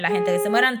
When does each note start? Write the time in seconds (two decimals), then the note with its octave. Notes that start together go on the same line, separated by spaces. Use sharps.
0.08 G#4